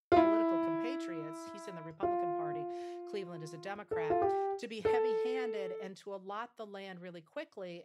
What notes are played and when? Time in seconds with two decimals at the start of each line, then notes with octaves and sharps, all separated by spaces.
0.12 F4
0.16 E4
2.03 F4
3.91 A4
4.10 F4
4.22 G4
4.85 A4